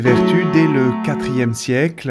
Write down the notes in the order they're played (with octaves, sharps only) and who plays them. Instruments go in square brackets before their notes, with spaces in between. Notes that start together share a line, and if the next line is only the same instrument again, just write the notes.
[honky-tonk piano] F#3 A3